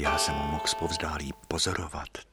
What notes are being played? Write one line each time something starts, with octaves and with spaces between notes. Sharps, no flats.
C#3 A3 G4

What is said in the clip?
já jsem ho mohl zpovzdálí pozorovat,